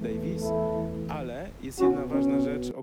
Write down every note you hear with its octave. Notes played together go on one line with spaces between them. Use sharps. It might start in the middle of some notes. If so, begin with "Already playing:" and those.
Already playing: E2 E3 A3
E4 A4
B2 B3 C#4 F#4
C#4